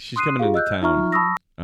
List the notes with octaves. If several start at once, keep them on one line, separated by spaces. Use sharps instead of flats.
C6 D#6 F#6 C7 D#7
F4 G4 G#4 F5
D#5 E6 F#6 G6
D#4 F4 E5 A#5 C#6 F6
A5 B5 C#6 D#6 E6 A#6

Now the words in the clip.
She's coming into town Mm-hmm.